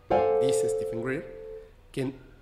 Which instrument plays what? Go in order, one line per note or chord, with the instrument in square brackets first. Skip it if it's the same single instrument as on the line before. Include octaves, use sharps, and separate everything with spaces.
[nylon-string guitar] A4 C5 D5 F5 F#5 G#5